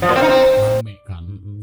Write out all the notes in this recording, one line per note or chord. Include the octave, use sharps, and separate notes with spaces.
F3
A#2
C4
D#4
C4